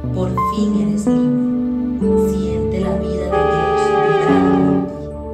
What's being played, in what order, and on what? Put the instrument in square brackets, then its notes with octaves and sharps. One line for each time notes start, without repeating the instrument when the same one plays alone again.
[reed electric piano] B2
C6
G#3
B3
G3
G#2
[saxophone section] G4 G#4
[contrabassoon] F#2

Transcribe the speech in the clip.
por fin eres libre. Siente la vida de Dios vibrando en